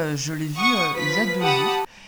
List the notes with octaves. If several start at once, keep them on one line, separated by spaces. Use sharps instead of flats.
F#5 C#6 D#6
F3 B4 B6
G4 F#5 A5 B5 D#6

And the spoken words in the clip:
je l'ai vu il y a deux jours